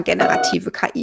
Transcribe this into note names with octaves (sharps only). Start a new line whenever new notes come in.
F#5